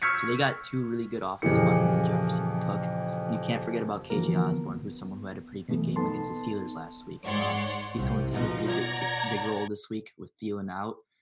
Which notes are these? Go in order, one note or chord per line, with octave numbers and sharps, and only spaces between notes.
C#6 E6 F6 G#6 B6 C#7
F2 A#2 C#3 E3 G4 C#7
D3 E3 F3 A#3 F#4 A#4
B3
B2 E3 F#3 A3 B3
B3 D#4 A4 A5 C6
G#2 C#5 D5 F#5 C6
C2 C3
B2 F3 D#4
D5 F#5 A#5 G#6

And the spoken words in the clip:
So they got two really good offensive weapons in Jefferson and Cook. And you can't forget about KJ Osborn, who's someone who had a pretty good game against the Steelers last week. Um, he's going to have a pretty big big role this week with Thielen out.